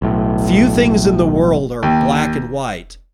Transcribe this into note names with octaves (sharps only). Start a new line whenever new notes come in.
B1 A2
D#2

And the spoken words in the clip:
Few things in the world are black and white.